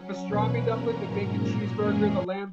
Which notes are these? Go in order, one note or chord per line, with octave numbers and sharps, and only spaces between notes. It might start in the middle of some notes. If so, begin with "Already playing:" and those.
Already playing: F#3 C#4
E2 B2 A#3 C#4 B4
E2 B2 A#3 C#4 A#4
G#2 F#3 C#4
A#2 F#3 A#3 A#4
F#2 E3 G#3 C#4 G#4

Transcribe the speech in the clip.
pastrami dumpling, the bacon cheeseburger, the lamb